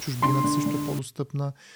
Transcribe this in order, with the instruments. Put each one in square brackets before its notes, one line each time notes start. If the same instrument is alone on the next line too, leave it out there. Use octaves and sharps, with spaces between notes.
[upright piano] D3 C6
D3
D3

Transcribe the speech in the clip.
Чужбината също е по-достъпна.